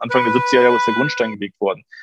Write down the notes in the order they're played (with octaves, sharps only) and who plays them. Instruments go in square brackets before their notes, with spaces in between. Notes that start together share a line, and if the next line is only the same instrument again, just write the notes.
[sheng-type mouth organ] B4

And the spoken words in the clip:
Anfang der 70er Jahre ist der Grundstein gelegt worden.